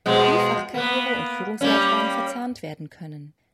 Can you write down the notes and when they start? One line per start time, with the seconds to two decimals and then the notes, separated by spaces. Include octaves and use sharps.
0.06 B2 F3 G#3
0.74 A#3 B3
1.61 G3 A#3 C#4